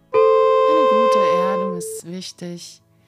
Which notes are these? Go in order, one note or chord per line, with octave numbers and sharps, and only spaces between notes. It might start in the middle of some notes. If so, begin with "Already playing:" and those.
A4 C5